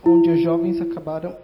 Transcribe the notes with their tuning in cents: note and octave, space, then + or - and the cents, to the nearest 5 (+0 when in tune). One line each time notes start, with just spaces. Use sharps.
E4 +35